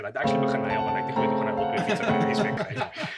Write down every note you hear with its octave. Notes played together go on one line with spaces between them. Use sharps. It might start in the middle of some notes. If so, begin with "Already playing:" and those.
C#3 A3 C4 F5
A5
F#5
A5
C#3 A3 C4 A#5
F5
F#5
C#3 A3 C4 F#5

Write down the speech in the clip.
Hy het actually begin huil want hy het nie geweet hoe gaan hy al twee fietsse by die huis weer kry nie.